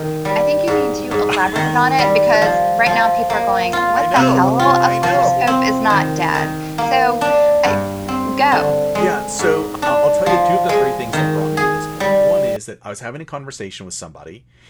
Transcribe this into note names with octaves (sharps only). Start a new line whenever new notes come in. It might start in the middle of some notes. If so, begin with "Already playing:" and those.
Already playing: D#3
G3
G#2
G#2
D#3
G3
F3
F3
A#3
F4
C3
F4
F3
C4
D#3
D#3
A#3
D4
G2
C4
D3
G#3
G#2
D4
F3
G#3
D#3
G#4
G3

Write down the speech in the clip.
I think you need to elaborate on it because right now people are going, "What the hell?" Of course, hope is not dead. So, I go. Yeah. So I'll tell you two of the three things that brought me to this point. One is that I was having a conversation with somebody,